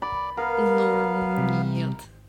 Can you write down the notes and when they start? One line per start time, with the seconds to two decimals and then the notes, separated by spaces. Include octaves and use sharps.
0.02 D5 B5
0.37 B3 A#4 F5
1.37 C3 G3